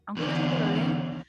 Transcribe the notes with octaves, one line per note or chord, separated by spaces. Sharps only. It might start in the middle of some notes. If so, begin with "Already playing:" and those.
E2 D3